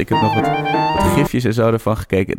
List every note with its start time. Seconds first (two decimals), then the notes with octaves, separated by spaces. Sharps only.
0.12 D#3 A#5
0.22 A5
0.33 G5
0.38 D#3
0.42 D3 F5
0.53 G5
0.64 G5
0.73 D#3 A5
0.89 A#5
0.97 G3
1.05 F3